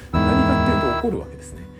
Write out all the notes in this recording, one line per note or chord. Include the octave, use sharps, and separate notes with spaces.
E2 G#2 D#3 E4 E6